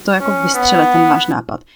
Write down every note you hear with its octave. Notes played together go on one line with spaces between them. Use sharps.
C#4
B3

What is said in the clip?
to jako vystřelit, ten váš nápad.